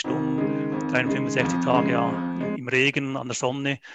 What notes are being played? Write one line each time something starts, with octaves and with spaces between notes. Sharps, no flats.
F2 D#3
C#3 G#3
F2
C#3 G#3
F2 F3
C#3 G#3
F2
G#3